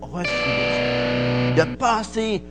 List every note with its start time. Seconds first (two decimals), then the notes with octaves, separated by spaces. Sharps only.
0.25 B2 D5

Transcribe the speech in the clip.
reçu de Dieu. De passer